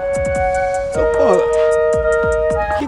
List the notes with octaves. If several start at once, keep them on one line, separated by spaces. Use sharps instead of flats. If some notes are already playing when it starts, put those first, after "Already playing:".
Already playing: C#5 F#5
A#4 D#5
A#4 D#5
D#5 G#5